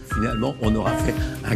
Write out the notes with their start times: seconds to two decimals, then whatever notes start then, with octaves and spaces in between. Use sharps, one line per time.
0.10 D#6 E6 G#6
0.33 F7
0.63 D#5
0.86 D#4 D#5 E5 G6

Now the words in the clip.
Finalement, on aura fait un